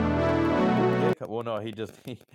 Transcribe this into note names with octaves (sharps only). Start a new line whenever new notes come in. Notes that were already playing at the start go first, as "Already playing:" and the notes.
Already playing: E2 B2 A3 D4
E4
B2 F#3 A3 F#4